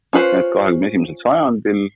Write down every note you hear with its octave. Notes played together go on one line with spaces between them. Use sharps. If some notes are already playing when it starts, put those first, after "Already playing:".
C#4 F4 B4 C5